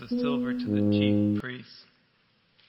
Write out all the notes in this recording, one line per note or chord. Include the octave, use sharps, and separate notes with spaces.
B3
G#2